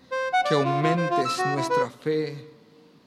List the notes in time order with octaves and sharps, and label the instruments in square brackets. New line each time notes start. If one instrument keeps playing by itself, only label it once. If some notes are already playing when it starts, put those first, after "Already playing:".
[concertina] C5
F#5
D5
F4
F4
C5
F4
E6
F#4
E4
B4